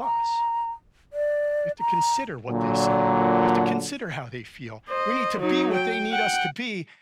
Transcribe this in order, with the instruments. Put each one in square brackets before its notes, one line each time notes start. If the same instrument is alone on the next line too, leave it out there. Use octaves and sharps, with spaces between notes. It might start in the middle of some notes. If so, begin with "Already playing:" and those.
[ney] A#5
D5
A#5
[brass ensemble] A#2 D3 F#3
[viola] C5 D#5
F#3 D#4
G5
F#5 G5